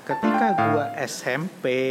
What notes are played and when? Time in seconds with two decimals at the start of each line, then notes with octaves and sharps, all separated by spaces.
0.11 A5
0.23 A3 D4 F4
0.34 G5
0.58 A2 F5